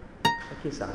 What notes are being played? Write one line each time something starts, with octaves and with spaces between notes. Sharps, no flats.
A#5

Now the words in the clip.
E chissà